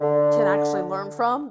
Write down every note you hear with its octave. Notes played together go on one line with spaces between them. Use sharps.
D3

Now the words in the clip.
can actually learn from